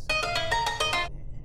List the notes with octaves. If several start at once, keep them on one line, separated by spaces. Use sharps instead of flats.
D#5
F5
E4
A#5
A#5
D#5
F4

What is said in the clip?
settore sono stati fatti in